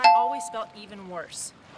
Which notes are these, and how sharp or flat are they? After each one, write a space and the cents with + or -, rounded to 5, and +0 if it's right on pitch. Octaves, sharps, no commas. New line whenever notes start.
F5 +0 A5 +0